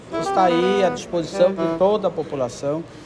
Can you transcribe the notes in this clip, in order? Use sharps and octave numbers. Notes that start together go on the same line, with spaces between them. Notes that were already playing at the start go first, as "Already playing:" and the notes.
E4
G4
E4
B3
B3
G3
E3